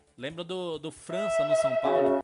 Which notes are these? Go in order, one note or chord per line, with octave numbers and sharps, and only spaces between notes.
E5
C#3 F#4